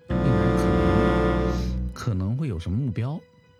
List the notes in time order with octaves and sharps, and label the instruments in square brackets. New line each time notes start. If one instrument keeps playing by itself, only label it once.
[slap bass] B1 [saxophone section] A2 D3 F3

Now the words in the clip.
未来可能可能会有什么目标。